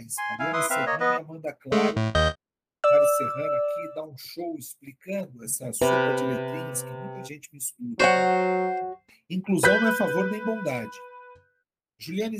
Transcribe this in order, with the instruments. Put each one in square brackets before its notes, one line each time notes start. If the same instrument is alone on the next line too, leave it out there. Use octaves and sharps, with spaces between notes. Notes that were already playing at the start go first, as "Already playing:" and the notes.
[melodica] G#5 C6
E4 F5 G#5
E4 B4 C6 D#6
C4 B4 E5 F5
A#3 C#5 D#5
B3 B4 D#5
[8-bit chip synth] G#3 A3
A2
D#2 D#5 G6
[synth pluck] D5 E6
[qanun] C3 [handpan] B4
[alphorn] F#3 [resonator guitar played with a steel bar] F#4 C#5 F#5 [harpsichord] C5
[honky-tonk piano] B4 F#6 G6 B6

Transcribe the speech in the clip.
Mariana Serrano e Amanda Claro. Mari Serrano aqui dá um show explicando essa sopa de letrinhas que muita gente mistura. Né? Inclusão não é favor nem bondade. Juliane